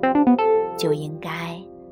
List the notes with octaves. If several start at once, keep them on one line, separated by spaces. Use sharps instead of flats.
C4
D4
B3
A4